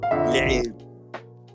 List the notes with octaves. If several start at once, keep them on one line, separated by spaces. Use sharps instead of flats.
F5
F2 D3 F3 E5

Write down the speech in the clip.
لعب